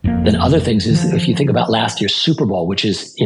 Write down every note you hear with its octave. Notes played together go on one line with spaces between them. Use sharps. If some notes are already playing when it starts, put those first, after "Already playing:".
F#1 F2 C#3 A#3
D#3 F3